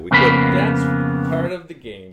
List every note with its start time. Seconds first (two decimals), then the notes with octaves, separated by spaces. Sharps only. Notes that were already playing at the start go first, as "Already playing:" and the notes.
0.11 F2 C#3 A#3 B3 B5